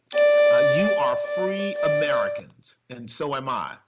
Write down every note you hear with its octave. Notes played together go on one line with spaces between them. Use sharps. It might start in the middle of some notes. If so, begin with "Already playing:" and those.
D5
D5
D5